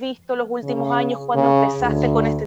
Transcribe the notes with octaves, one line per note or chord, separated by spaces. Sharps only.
C#3
C#3
D2